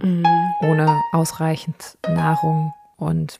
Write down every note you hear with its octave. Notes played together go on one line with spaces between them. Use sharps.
G#5
A4
A#5
D#5
G#5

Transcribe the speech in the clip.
Mhm. ohne ausreichend Nahrung und